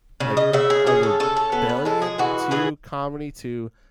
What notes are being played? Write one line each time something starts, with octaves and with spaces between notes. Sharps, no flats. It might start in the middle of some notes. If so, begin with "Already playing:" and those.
C#3
D#5
C#3 E5
G#4
C#4 G#4
A4
C#4 A4
A4
B3 A4
B4
G#3 A4
G#4
E3 F#4
E3 G#4